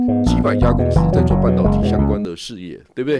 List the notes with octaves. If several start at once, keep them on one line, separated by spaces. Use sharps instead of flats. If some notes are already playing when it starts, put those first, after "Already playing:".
Already playing: B3
G#2
A#1
G#2
F#1
E2 B2
F#1 E3
E2 B2 F#3
F#1 F#3
E2 B2
F#1 G#3
E2 B2
C#2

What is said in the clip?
几百家公司在做半导体相关的事业，对不对？